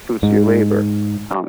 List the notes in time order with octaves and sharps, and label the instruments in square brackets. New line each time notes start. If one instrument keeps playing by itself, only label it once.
[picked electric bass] G#2